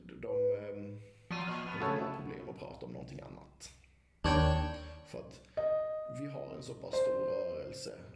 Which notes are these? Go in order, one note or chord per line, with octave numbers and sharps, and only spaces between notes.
B4
F3 F#3 F4 D#7
A#2 F6
B3
C#3 A3 F#4 A4 C#5
D#2 D4 C#5 G5
D#5
C5